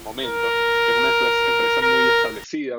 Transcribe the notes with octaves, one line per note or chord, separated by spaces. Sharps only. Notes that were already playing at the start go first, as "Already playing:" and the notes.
A#4
A#4